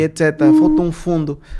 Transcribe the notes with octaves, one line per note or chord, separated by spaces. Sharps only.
D#4